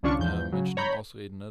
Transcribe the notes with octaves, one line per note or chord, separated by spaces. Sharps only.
C2 D3 C#4 D4 F4 C#6
E2 F3 G6
C#3 F#3
C#5 A#5 B5 G6